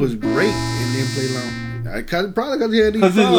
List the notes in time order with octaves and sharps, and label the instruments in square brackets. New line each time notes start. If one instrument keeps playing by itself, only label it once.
[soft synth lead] A#2 [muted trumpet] C4 [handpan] C#4 E4